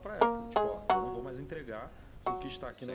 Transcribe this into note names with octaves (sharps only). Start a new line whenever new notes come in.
A#3 A#4
G#3 G#4
F#3 F#4
F#3 F#4